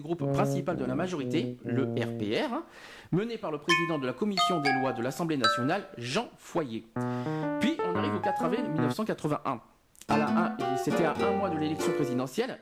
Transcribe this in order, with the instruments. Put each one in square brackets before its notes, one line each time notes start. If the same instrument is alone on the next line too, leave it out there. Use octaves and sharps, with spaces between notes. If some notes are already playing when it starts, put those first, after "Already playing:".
[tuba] C#3
C2
B2
A#2
[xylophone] C6 A6 C#7 D#7
F5 D#6 G7
F#5 G5 G#6
D5 E6 G6
[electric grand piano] B2
D#3
D4
A4
G#2
G#5
B3
D4
B2
[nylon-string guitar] A3 D#4 F4 C5 A5
A3 B3
F#4 G4 F5
F#3 A#3 D4 G#4 B4 D5
F#2 A#3 G4
D4 F4 F#4 A4 B4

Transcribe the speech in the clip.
groupe principal de la majorité, le RPR, hein, mené par le président de la commission des lois de l'Assemblée nationale, Jean Foyer. Puis on arrive au 4 avril 1981. C'était à un mois de l'élection présidentielle.